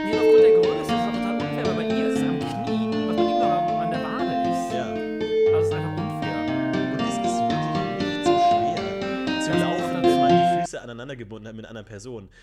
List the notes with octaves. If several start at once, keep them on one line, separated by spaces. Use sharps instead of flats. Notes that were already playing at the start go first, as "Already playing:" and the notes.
Already playing: D#4
A4
D#2
D#3
A#3
D4
D3
A3
C4
D3
A#2
A3
D4
F4
D#3
A3
C4
F4
F3
A3
D#4
A4
G2
D#3
A#3
D#4
C3
G3
A#3
F4
D#3
G3
D4
F4
A2
G3
C4
D#4
F3
C4
F4
F3